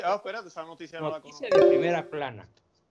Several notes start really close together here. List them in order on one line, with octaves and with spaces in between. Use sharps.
C#5 G4 D5 F4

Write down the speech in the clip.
Ah, espérate, esa noticia, no noticia de primera plana.